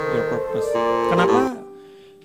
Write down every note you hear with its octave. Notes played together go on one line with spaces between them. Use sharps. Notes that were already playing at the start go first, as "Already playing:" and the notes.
Already playing: D#3 A4 C5
A4 C5
D#5
A#4 D5
A#2
A4 C5
A#2 G4
A2